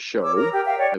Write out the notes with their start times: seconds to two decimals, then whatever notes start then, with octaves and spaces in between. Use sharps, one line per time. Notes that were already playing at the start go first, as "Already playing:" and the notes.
0.22 C#5 D6 E6
0.35 A#4 A#5
0.51 G4 G5
0.65 E5 F5 G5
0.79 C#5 D5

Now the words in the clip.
show. I